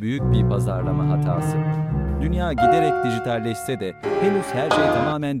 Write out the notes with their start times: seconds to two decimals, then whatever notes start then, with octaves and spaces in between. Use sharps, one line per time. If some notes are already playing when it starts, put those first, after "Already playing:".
0.18 B1
0.79 D3
1.33 D#3
1.90 C#2
2.58 F#4 F5
4.03 A#1 C#3 G#3 G4
4.71 F2 D#3 G#3 F4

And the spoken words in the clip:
büyük bir pazarlama hatası. Dünya giderek dijitalleşse de henüz her şey tamamen